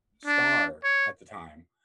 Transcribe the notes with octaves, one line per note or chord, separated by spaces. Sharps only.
D4
C#5